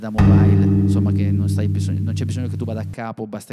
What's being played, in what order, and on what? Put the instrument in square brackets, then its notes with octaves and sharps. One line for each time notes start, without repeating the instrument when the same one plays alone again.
[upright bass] G2 D#3